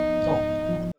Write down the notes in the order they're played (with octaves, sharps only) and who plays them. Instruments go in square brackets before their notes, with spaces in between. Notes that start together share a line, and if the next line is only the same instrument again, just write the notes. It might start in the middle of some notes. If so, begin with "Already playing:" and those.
Already playing: [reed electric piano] F3 B3 [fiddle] D#4
[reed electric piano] G#2
F3